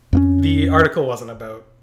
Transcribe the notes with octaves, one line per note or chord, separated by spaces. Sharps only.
F2 A#3 C#4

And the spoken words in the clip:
The article wasn't about